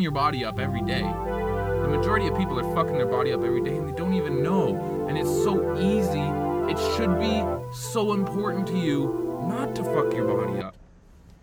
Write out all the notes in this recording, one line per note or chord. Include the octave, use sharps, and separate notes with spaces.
A1 G4
G2 E3 G3 F4
A1 A4
B4
G2 E3 G3 G4
A1 G4
G2 E3 G3 A4
A1 A4
B4
G2 E3 G3
G4
F4
E2 G4
B4
A4
G4
D3 G3 D4 F4
E2 F4
G4
D3 G3 D4
A4
E2 B4
D3 G3 D4 F5
E2 E5
D5
D3 G3 D4
C5
B2 B4
A4
A3 E4
G4
G4
B2 F4
A3 E4
B2
A4
A3 E4 B4
C5
B2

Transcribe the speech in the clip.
your body up every day. The majority of people are fucking their body up every day and they don't even know. And it's so easy. It should be so important to you not to fuck your body up.